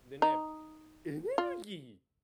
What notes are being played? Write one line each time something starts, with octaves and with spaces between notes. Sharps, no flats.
D#4
F4